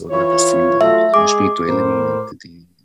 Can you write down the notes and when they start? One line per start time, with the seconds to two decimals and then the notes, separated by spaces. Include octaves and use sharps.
0.10 E3 F4 C#5
0.81 F#3 A3 F4 E5
1.14 G#3 G#4 D6
1.68 A2 A#4 C5